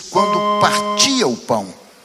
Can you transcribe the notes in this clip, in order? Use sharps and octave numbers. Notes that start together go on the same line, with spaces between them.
G#3 C6